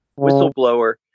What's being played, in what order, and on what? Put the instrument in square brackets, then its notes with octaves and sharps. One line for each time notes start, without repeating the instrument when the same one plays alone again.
[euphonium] C#3